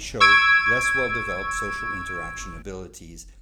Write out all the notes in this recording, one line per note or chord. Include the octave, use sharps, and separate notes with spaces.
C#6 E6 G#6 D7